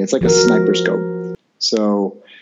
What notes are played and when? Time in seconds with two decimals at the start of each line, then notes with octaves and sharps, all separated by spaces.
0.21 F3 F#4 A#4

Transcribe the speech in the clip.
It's like a sniper scope. So